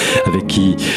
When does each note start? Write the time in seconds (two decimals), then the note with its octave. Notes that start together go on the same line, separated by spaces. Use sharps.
0.10 C5
0.40 D#2 D#3 G#3 C#4